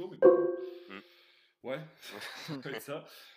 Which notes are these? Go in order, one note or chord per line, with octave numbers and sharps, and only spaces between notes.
F4 F#4 B4 C5